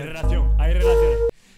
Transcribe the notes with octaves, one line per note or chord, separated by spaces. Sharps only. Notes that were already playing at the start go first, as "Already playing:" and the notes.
G#1
A#4